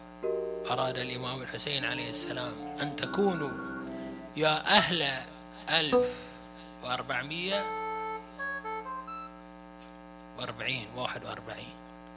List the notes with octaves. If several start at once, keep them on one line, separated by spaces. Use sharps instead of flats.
F#4 G4 A#4 D#5
D3 C#5 A#5
F4 F6
F5 F#5
C2 C#6 F6 F#6
E5
E5
B3
A4
C#5
A4
C5
E6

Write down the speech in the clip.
أراد الإمام الحسين عليه السلام أن تكونوا يا أهل ألف وأربعمية وأربعين واحد وأربعين.